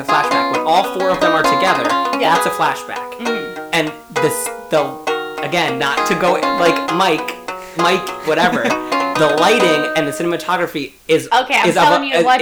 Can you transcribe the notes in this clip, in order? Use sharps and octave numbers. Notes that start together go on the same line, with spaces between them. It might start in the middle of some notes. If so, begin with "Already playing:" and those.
Already playing: C#3
F4 G#4
B3
C#4 F4
F#3 B3 D#4
C#4
B3
C#4
C#3
B3 D#4
B3 C#4 F4
F4 G#4
C#3
D#4
C#4 F4
B3
C#4
F#3 G#4 B4
B3
B3
D#3 F#4 A#4
D#3
A#3
A#3 G#4 B4
A#3
D#3
D#3 F#4 A#4
D#3
A#3
D#3 F4 G#4
D#3
C#4 F4
D#3
C#4 F4
F#3 F4 G#4
B3
F#3
B2 F4 G#4
F#3
B2
B2 D#4 F#4
C#4 F4
F#3
B3 D#4
B2
B3 D#4
F#3 B3 D#4